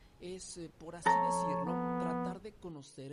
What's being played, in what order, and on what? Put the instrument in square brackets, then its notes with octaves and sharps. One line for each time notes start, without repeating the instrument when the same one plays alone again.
[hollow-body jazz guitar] F2 A4 A#5 [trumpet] C#5
[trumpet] B3